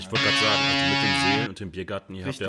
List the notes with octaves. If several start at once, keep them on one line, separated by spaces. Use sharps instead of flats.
C#3 C#5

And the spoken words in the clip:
Ich wollte gerade sagen, also mit den Seelen und dem Biergarten, ihr Richtig.